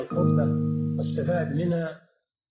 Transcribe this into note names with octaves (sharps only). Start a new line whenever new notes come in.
G#2 D#3 A#3 D#6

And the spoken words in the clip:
الخطبة واستفاد منها